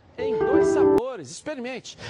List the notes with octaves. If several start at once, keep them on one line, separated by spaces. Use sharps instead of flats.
A4
G4
E4
G4
D4